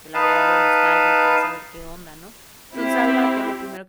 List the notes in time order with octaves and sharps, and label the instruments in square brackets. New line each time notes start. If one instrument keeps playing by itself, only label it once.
[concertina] D#4 B4 F5 A5
[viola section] C4 E4 G4